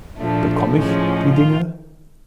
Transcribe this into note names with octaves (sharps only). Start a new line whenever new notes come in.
A#2 F3 A3 D4
A2 F3 G#3 C#4
F4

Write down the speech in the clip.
bekomme ich die Dinge?